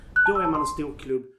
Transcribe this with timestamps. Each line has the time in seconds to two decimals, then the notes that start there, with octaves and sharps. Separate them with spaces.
0.16 F#6
0.26 A5
0.35 E6
0.45 A5
0.55 C6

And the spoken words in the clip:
Då är man en stor klubb.